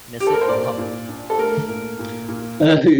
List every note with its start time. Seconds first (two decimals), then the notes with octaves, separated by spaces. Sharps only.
0.20 G4
0.27 A4
0.33 A#4
0.41 C5
0.47 A#2 D5
0.78 A#2
1.08 D4
1.30 A4
1.38 A3 A#4
1.68 A#2
1.99 A#2
2.29 A#2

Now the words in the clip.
miss it. I love it. Uh,